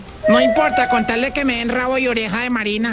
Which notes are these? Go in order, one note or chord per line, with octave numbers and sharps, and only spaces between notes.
D#5
E5
F#5
F#5
F#5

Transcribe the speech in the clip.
No importa, contarle que me den rabo y oreja de Marina.